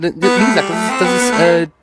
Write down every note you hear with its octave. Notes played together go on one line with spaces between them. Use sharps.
B3
A3
G3
A3
C4
B3
B3
A3
A#3